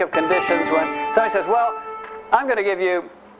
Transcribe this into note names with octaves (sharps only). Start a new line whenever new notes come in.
A4
G4
D4
D4
A4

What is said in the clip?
of conditions when somebody says, "Well, I'm going to give you